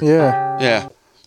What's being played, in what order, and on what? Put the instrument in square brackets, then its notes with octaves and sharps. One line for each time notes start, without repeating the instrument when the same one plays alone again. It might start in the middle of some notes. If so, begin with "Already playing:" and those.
[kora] C#3 G4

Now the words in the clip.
Yeah, Yeah.